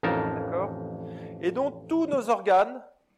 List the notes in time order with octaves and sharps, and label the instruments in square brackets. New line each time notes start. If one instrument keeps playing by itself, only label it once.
[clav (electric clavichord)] A1 F2 D#4 A#4 A5